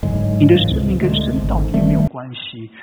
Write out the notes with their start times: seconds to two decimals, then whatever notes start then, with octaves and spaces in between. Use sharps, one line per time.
0.03 G#2 D3 F#3 G#3
0.51 A2 E3 F3
0.67 C#2 C3
1.00 D3 E3 G#3 A3
1.34 G#1 G#2
1.74 G1 D#3 G3 A3